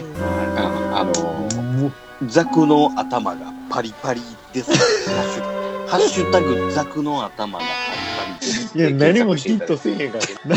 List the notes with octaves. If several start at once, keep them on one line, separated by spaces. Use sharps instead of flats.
F2 G3 C4 D#4 E4 C5
C4 G#5
G3 C5 F7
F#2 C#5
B3
A3 F4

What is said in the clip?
ねはうん、あのい。もうザクの頭がパリパリです。ハッシュハッシュタグザクの頭がパリパリ。いや、何もヒットせえへんから。